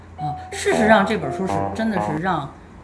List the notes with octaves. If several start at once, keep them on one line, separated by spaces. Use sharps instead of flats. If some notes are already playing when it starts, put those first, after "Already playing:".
F#5
G4
E2
E5
F4
G2
G4
G#2